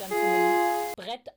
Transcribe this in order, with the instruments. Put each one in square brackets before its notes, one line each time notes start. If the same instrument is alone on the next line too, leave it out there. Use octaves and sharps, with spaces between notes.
[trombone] F4 [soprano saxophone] G#4